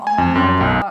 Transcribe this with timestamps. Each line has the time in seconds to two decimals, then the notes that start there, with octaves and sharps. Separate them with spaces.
0.07 G#5
0.18 F2
0.35 F#2
0.61 B1